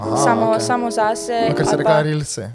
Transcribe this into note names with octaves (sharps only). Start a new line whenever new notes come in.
G#3 C#4 E4
F3 A#3 D4 G4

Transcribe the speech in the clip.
Aha, samo, okay. samo zase. No, ker se ali reka pa- rilsi.